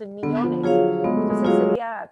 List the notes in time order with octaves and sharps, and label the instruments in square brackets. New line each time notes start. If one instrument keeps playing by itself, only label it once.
[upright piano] D3 [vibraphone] B3
[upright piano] F3
[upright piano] F#3 [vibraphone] F4 G#4 C#5 F5
[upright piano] G#3 [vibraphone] B3
[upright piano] A3
G#3
[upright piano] F#3 [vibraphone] F4 G#4 C#5 F5